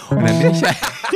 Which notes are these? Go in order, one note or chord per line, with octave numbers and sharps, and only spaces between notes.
C#3
G#3
E3